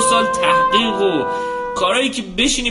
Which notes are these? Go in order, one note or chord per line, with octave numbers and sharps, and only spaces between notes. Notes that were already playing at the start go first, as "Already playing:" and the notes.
Already playing: C5
C5
B3 E4 G4 B4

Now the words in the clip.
سال تحقیق و کارهایی که بشینی